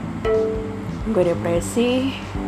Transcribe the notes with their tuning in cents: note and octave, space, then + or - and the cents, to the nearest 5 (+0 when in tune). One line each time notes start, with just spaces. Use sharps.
A4 +0 E5 +0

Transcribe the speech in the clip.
Gue depresi